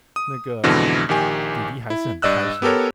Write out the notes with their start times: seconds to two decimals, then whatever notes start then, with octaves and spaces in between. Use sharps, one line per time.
0.16 D#6
0.64 F2 G#2 B2 D3 E3
1.09 A#1 D#3 G4 G#5
1.90 E4
2.22 G2 D5 D#5 E6 F#6
2.62 B3 G4 A4 A#4 C#5